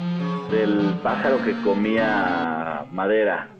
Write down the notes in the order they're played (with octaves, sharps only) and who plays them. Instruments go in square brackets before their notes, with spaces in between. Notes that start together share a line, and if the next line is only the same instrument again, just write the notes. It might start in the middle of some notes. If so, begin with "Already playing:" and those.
Already playing: [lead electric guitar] F3
[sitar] C#3
[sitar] D3 [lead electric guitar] F#3
[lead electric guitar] F3
[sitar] C3 [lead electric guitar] G#3
[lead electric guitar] A#3
[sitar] C3
C#3
[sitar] D3 [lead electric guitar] B3
[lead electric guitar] C#4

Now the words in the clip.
del pájaro que comía madera.